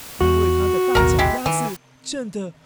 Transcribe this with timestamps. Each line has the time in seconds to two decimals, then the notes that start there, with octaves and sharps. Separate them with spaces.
0.21 E2 F#4
0.95 A1 D#2 B2 A#4 A#5
1.19 G#3 E4 G4
1.46 D#3 E3